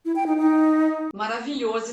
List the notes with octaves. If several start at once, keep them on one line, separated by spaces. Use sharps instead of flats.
E4
G5
D#4
D#4